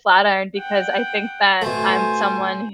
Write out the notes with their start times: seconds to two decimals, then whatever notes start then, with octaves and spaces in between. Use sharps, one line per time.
0.57 F#5 G5
1.62 B2 A3 C5 G#5